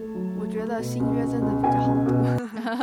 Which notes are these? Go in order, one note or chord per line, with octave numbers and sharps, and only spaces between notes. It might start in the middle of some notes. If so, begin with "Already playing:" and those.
Already playing: A3
F#3
A3
A3
B2
C#2
B2
C#2
B2 G#5
C#2
B2